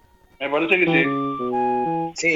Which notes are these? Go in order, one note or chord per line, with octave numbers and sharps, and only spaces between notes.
E3 G5
C#3 D6
B2
G#5
E3